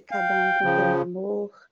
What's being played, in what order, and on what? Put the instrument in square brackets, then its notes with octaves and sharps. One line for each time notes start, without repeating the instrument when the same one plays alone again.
[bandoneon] F5 [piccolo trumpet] G5
[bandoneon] C#3 F3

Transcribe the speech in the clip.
cada um com teu amor,